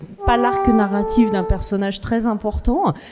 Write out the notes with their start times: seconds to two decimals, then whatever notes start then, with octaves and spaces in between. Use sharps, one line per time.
0.21 G4
0.91 A4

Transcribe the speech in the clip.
pas l'arc narratif d'un personnage très important